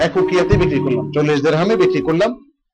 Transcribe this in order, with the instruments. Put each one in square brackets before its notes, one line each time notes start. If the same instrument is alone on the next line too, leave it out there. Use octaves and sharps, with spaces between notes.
[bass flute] D#4
[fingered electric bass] G#2 D3 F#3
[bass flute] F#4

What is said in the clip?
এক উকিয়াতে বিক্রি করলাম, চল্লিশ দেড় বিক্রি করলাম।